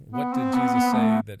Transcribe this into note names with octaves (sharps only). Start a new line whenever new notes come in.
B3
C4
B3
B3
A3